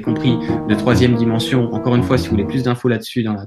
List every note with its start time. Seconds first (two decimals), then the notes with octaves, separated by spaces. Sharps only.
0.07 D#3
0.27 E3 A#3
0.48 A#2 D#3
0.71 G#2 E4
0.91 F#2 D#3
1.13 A#3
1.34 E3
1.54 A#3
1.75 E4
1.97 F#2 C#4
2.13 E2
2.18 E3
2.29 F#2
2.39 A#3
2.44 D#3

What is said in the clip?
compris, de troisième dimension, encore une fois, si vous voulez plus d'infos là-dessus dans la